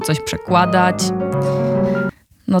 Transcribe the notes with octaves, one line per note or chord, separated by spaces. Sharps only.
A4
A#4
G#1
D#5
D4
F#3
C#4
C#3
C#4
A#3
G3
F6